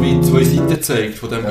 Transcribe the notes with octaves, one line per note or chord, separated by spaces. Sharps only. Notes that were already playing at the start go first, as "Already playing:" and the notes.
Already playing: E2 C#3 F3
C#3 E3 G3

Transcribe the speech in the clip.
wie zwei Seiten zeigt von dem Ja.